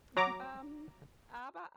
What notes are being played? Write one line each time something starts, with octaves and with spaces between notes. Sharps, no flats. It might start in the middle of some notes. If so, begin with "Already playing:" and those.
F#3 A#5 D6